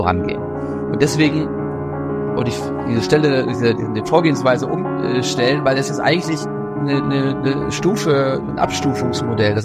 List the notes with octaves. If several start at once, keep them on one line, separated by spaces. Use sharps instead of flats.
G#3
D3
F2
C#4
G#3
D3
F2
C#4
G#3
D3
F2
C#4
G#3
D3
F2
C#4
C#4
F#3
D3
F4
C#4
F#3
D3
F4
C#4
F#3
D3
F4
C#4
F#3
D3
F4
D4
G#3
D3
D3
D4
G#3
D3
D3
D4
G#3
D3
D3
D4
G#3
D3
D3
F3
D3
F#2
G#3
F3
D3
F#2